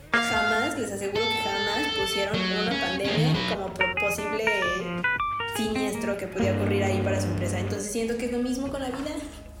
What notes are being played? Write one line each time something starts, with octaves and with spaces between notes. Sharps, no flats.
A#3 F5
A4
F#3
C#4
A#3 C#4
D#3
F#3 B4
A#4
G#4
D4
A#4
D5
F3
B4
D6
A#4
G#4
C4
A#3
G2 A#3